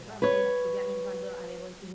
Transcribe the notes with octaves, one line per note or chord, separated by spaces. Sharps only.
B4 C#5